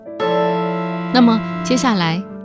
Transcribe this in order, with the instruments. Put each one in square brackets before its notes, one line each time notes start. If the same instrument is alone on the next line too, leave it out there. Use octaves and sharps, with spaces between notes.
[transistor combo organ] F3 E4 [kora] A4 [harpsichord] C#5 [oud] D5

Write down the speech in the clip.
那么接下来。